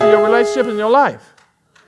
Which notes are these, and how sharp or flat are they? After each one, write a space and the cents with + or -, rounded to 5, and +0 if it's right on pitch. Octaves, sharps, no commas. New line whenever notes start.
G#4 +0 E5 +0